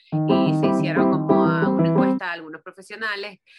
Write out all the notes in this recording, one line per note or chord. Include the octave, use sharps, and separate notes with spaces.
D#3
G3 C4 E4 G4
D#3
G3 C4 E4 G4
D#3
G3 C4 E4 G4
D#3
G3 C4 E4 G4
E3
G3 C4
E3
G3 C4